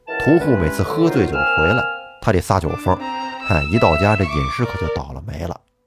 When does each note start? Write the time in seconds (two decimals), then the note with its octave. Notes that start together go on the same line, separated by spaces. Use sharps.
0.08 C#2 E3 A#4 F#5 A5
0.40 G2 E3 G#3 C#4 B4
0.84 D#2 B2 D3
1.07 D#3 F#3 A3 D#4 F4 C5
1.33 A#3 C4 G#5 E6 F6
2.65 D4 D6
2.97 C4 A#5
3.42 E6
3.74 E5 E6
4.24 C#6 D6
4.62 A#4 D5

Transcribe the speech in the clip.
屠户每次喝醉酒回来，他得撒酒疯，嗨，一到家这隐士可就倒了霉了。